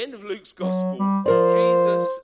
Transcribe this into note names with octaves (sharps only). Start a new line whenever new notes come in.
F#3
G3
F3 A#4 C5 D5